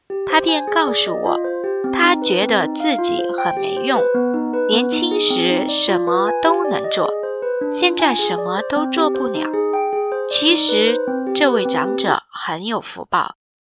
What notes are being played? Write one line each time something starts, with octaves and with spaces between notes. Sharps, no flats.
G4
C5
G#5
G#4
D5
D#5
F4
C5
G4
C4
D#4
B4
C4
D#4
F5
F4
C5
G5
G4
C5
B4
B3
D#4
B4
B3
D#4
G#4
C4
D#4
D5
F4
B4
G#5
G4
D5
D#5
G#4
C5
B4
D4
F4
G#5
G#4
D5
C5
C4
G4
C5
D#4
G#4
G5
G#4
C5
D5
D#4
B4
C5
C4
G4
B4
C4
G4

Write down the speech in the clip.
他便告诉我。他觉得自己很没用，年轻时什么都能做，现在什么都做不了。其实这位长者很有福报，